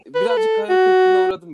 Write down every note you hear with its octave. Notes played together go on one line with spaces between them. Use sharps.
B4
B4
A4
F#4